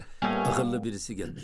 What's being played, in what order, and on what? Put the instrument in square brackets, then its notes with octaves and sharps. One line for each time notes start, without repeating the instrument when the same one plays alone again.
[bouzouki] A2 C#4 [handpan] G3 A#3 B3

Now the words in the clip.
Akıllı birisi gelmiş.